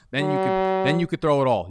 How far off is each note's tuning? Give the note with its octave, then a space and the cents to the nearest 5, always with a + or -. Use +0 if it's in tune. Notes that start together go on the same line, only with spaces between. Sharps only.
F#3 +45